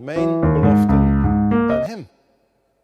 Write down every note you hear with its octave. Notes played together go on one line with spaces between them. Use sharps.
E3
D#2
G#2
C#2
G#2
A#3
D#5